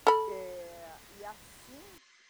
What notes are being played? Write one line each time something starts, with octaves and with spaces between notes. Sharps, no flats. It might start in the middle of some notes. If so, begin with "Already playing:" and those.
A4 B5